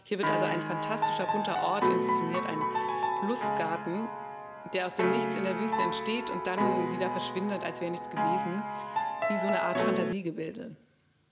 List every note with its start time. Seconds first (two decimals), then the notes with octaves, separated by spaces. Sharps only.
0.23 D#3 G#3 B5
1.02 A5
1.22 G#5
1.29 A5
1.56 F#5
1.81 B2 F#3 A3 B5
2.09 B5
2.34 C#6
2.61 B5
2.75 A5
2.89 G#5
3.03 A5
3.41 C#3 G#3
4.99 C#3 F#3 A3
5.73 A5
5.78 B5
6.58 B2 G#3 B5
8.16 C#3 G#3
8.96 A5
9.22 E5
9.49 E5
9.75 B2 F#3 A3 C#5